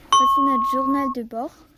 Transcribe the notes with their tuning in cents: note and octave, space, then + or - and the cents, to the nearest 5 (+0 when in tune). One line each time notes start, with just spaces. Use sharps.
C#6 -30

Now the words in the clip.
voici notre journal de bord.